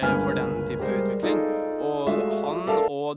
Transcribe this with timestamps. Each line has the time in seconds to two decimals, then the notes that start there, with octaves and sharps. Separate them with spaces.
0.02 G1 C#2 A#3 B4 G#5 F6
0.79 G3 G#3 A#4 C5
1.23 D#4 F4 G#4 A4 D5
2.06 G#3 A3 F4 F#4 D5 E5
2.67 A4 A#4 D5 E5 F5 A5